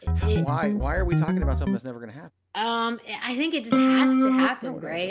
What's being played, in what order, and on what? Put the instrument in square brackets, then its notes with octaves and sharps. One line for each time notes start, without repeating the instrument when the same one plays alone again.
[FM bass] E2
E2
E3
C3
G#3
B1
A#1
D#3
F#3
C#2
D#2
G3
[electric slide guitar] C4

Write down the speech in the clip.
It- why? Why are we talking about something that's never going to happen? Um, I think it just has to happen, No, Greg.